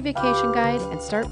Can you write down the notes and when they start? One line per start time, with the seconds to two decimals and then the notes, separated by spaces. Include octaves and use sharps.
0.15 G4 B4 F5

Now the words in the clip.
vacation guide and start